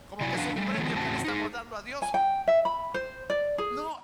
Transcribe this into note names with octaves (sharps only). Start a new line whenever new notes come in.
C3 F#3 E4 D5 G#5
D3 F3 D4 B4 F5 F#5
G3 A3
D#3 F3 G#3 B3
E2 A2 C#3 C4 F#4 A5
D#4 G#4
G#5
G5
E5
B5
C5
D5
G#4